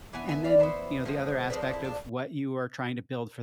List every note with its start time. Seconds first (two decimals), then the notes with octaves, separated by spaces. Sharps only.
0.13 E3 B3 E5 G#5
0.29 E5 G#5
0.44 D5 F5
0.59 E3 B3 C5 E5
1.05 D3 F3 G#3 C4
1.50 D3 F3 G#3 C4 B4 D5
1.61 D4 F4
1.73 E4
1.84 D4 F4